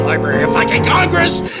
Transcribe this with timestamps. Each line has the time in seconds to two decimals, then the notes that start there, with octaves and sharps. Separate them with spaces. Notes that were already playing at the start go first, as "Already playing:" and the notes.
Already playing: A1 A2 F#3 A3 C5
0.32 D#2 C#3 A3 C5
0.43 A#4
0.53 A#4
0.64 A4
0.75 F#1 F#2 D#3
1.17 C#2 C#3 F#3 A3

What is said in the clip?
Library of fucking Congress